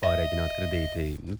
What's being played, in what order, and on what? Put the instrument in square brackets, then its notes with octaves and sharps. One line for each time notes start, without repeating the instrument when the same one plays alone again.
[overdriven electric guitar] D#5 [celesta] E5